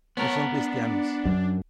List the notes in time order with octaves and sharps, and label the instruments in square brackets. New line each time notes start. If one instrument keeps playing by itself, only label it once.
[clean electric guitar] B3 A#4 [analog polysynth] C#5 A5
[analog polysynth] D4
[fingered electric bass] F#2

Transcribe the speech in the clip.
No son cristianos.